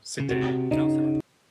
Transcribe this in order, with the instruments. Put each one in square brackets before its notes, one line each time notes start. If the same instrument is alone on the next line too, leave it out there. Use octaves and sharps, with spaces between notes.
[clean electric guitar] C#3
[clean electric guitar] C3 [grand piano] F#4
[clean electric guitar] C#3 [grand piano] D#4